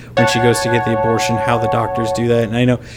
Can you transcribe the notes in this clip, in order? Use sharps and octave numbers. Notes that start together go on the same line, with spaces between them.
C#5 F#5 A5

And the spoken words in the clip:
when she goes to get the abortion how the doctors do that. And i know